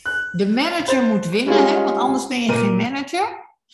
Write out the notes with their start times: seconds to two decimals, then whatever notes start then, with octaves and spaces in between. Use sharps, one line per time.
0.06 F#6
0.88 C5 A6
1.46 G3 G#3 C#4 D#4 F4 G#4
2.48 A#2 A#4 D#7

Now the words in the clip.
de manager moet winnen, hè, want anders ben je geen manager.